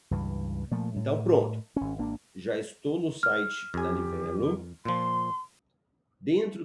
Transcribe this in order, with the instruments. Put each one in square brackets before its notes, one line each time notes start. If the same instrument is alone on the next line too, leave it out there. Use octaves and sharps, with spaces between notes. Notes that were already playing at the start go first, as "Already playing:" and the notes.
[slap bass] C#2 G2 E3
A#2 F3 A3
A2
G#1 C#4
G#1 A#3 D4
[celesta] F6
[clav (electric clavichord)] F2 G#5 [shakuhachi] G4
[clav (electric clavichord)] A#2 F3 [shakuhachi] C6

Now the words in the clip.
Então pronto. Já estou no site da Livelo. Dentro